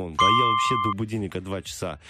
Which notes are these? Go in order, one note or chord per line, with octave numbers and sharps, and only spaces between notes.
C6 D6 C7 G7